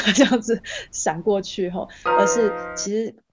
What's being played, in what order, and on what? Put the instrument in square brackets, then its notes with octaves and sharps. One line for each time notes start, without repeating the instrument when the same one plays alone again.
[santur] F3 D#4 [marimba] B4 A#5 [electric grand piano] D#6 F6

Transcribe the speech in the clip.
这样子闪过去吼，而是其实